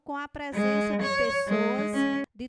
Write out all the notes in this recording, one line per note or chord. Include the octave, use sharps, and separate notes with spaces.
G#3
C#5
G#3
C#4